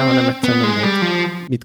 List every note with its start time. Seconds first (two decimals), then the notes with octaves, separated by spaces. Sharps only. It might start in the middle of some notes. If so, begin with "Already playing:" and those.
Already playing: C4
0.44 B3
0.63 G#3
0.83 G3
1.02 F3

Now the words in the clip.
hanem egyszerűen nem volt mit